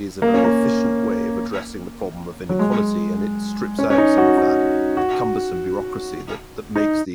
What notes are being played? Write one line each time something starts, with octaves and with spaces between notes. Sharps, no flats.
A#3
C#4
A#3
F#3
G#3
C#4
C#4
D#4
F#4
D#4
F#4
D#4